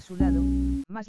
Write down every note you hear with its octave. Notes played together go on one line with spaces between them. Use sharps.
B1 C#4